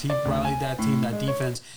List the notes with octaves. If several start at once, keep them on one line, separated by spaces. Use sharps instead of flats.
D5
D2
G#5
A2
G#3
C#5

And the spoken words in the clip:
He rallied that team, that defense.